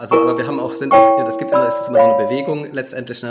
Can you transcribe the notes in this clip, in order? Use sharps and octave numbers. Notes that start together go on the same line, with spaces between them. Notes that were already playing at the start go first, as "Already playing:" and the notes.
E4 A#4 G#5 A#5 C#6
E4 C#5 G5 C#6
D5 B5 E6
C#5 F5 B5